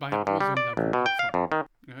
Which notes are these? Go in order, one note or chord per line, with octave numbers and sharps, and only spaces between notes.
G#2
G2
G3
D5
A1
B2
G5
F5
F2
D#3